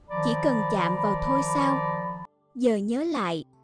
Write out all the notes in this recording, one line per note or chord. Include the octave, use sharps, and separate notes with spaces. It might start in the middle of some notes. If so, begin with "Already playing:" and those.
D#3 F3 D5 A#5 B5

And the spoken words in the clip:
chỉ cần chạm vào thôi sao? Giờ nhớ lại,